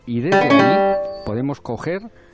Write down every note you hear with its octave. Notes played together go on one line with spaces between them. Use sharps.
G3
B3
C#4
G3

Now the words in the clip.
Y desde allí podemos coger